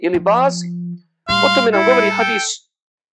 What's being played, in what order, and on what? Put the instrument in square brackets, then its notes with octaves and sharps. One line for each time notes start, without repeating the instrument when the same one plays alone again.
[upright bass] F3
[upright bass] A2 G3 [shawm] F5 [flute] C6
[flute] E4 [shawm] A4
[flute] G5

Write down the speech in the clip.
ili bazi O tome nam govori hadis